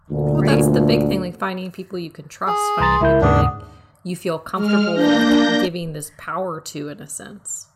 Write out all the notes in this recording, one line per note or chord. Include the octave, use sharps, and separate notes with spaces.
D2 A#2 D3
G#4
C2 A#5 C6 A6
C#2 E4 A#4 E5 G6
D#2 G#2 C#3 D4 F#5 D#6
G#3 F6
A#3 D4 G6 A#6